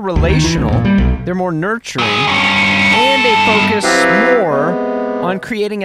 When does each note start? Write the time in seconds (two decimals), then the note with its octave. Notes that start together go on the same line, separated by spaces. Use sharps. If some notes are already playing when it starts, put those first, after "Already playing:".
0.16 D2
0.29 D#3
0.44 E3
0.57 D2
0.73 A#2
0.85 G3
0.98 B1
1.98 F#3 G#4
2.27 G2 C#4
2.93 G2 A4
3.83 F#3 C4 E4 G4 B4 F5
4.49 C3 G#3 B3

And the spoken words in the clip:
relational, they're more nurturing, and they focus more on creating